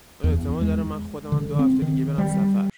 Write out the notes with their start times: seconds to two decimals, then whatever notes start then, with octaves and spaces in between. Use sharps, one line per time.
0.24 E2
0.61 G#3
1.32 D3
1.59 C4
1.82 D#3
2.18 G3